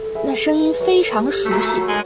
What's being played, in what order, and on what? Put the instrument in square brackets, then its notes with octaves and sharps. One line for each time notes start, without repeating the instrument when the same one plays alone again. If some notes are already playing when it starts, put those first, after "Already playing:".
Already playing: [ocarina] A4
B4
A4
G4
[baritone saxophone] A3 [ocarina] F#4
[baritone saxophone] A#3
A3
G#3